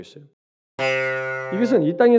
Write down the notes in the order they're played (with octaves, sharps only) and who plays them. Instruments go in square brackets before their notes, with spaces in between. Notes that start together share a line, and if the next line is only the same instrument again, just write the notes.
[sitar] C3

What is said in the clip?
있어요. 이것은 이 땅에